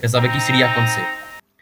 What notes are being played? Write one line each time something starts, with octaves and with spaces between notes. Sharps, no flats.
C4 D#4 A#5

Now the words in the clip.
Pensava que isso iria acontecer.